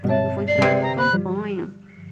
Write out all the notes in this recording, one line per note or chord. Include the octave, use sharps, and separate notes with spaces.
C4 C#5 E5 A5
D5 C7
C3 B4 G#6
A#5
C5 B5 F#6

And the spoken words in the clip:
eu vou entrar numa campanha,